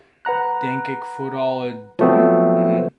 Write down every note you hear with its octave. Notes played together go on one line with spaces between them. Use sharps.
B4 F#5 A#5 F#6
F3 F#3 A3 B3 C4